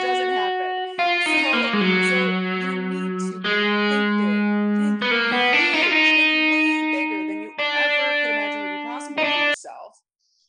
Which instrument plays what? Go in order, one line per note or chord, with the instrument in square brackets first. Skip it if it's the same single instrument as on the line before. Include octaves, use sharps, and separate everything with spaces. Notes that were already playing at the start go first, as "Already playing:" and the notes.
Already playing: [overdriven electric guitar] F#4
F4
D#4
A#3
G#3
F#3
G#3
B3
A#3
B3
D4
D#4
F4
D#4
D4
D#4
D4